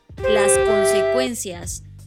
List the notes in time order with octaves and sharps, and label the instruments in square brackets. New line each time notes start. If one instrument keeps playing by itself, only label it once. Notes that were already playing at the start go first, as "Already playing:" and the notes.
[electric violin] G4 [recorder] C5
[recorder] E5